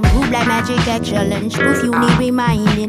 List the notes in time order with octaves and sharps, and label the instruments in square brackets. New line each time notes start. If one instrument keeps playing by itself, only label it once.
[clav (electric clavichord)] B3
[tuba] E2
[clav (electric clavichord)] G1 C#4 [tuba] F2
[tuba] D2 [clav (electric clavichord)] D#3 E3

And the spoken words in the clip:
Move like magic excellence. Poof, you need reminding.